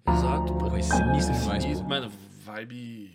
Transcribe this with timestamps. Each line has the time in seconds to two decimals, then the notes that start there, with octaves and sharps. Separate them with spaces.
0.07 D2 F3 A#5
0.91 B1 G#5 G6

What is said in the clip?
Exato, mano. Porra, é sinistro demais, Sinistro. pô. Mano, vibe.